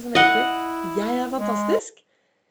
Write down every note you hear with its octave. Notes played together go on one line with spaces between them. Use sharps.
E4 D#5 F#5
G#3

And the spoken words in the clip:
som heter 'Jeg er fantastisk'.